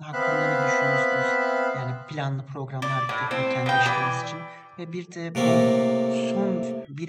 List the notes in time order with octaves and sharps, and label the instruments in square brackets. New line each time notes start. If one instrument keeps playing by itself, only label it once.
[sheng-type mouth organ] B3 C4 E5 F5 B5 F#6
[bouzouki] D5
A2
C4
B2 G5
E3 D5
[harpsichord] A2 C3 A3 A#3